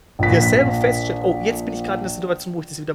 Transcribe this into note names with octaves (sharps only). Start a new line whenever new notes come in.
A#1 B6